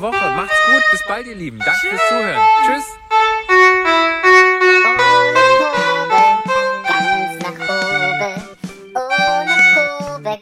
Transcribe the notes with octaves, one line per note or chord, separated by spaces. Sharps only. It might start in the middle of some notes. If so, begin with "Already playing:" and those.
G4
D#5
F#5
E5
A4
A4
F#4
E4
F#4
F#4
B4
C5
B4
A4
C5
G5
F#5
G5
F#5